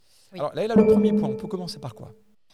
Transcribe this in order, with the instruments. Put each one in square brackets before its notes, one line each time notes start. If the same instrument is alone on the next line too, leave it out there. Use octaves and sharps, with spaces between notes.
[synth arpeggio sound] G#3 A4 D7